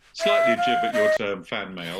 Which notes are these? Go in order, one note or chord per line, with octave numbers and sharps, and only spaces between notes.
E5
F5
D#5